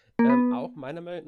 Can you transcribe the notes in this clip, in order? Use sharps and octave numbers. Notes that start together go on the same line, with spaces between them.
A#3
B3